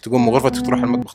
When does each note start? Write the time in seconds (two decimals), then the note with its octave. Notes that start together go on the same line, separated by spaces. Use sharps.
0.11 C#2 B2 A3
0.50 B3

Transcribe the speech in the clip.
تقوم من غرفتك تروح المطبخ